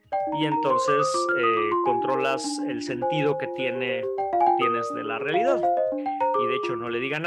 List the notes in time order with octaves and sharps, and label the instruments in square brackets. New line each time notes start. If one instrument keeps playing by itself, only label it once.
[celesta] D5 G5
D#4
A#5
D#4
A#4 A#5
C5 C6
C5 D6
C5 D#6
F4 D6
F4 F6
F4 D#6
F4 D6
F4 C6
G4 G#5
D#4
A#4
D#4
D4
D4
F4
F4
C5 G#5
C5
C5
F4
C5
G4
C5
G4
D5 G5
F4 F5
G#5
F4 G5
A#4 D#6
D5
D4
G#4
G#4
F4 F5
F4 D#5
C5 F5
C5 D#5
D4
D4 G5
C5 A#5
G#4 D6
G#4
F4
F4
F4